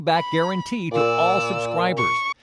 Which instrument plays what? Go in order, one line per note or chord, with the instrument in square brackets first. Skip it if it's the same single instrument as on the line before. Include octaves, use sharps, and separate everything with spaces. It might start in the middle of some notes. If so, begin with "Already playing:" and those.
[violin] B5
[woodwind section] A#2 [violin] D5 E6
[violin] C#6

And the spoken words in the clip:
back guarantee to all subscribers.